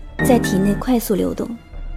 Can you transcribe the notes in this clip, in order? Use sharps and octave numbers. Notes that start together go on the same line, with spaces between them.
D#2 D#3 G3 C4 A#6
A6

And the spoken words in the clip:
在体内快速流动。